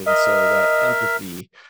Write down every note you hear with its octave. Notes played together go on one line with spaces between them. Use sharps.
A#4 D#5 E5